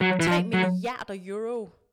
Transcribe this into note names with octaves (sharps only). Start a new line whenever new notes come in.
F#3
E3
F3
F#3